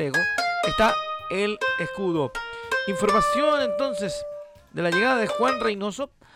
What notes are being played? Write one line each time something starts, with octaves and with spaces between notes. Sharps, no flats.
G#5
F5
D#5
D#5
C5
A#4
C5
D5
C5
D5
D#5